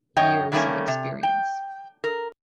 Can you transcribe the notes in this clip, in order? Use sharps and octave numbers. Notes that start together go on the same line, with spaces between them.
F#2 C#5 D#5 G5
D3 D#3 G3 A3 A#3 C#4
C3
G5
A#4